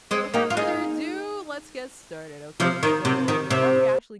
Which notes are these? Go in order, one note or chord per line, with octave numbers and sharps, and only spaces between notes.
G#3 C4
A#3 D#4
F4
D#4 G#4
C3 F3
D#3
C3
D#3
C3